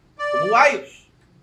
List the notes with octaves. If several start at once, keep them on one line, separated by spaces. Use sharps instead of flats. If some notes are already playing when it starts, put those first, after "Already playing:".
D5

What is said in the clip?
como aios.